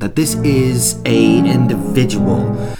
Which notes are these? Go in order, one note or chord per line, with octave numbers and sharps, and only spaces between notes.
A#1 A3
B2 E3 F3 G3 A3 C#4
G#2
A2 C3 G3 G#3 B3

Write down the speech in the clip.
That this is a individual.